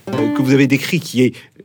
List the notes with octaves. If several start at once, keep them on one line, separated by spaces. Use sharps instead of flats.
G3
C3
D4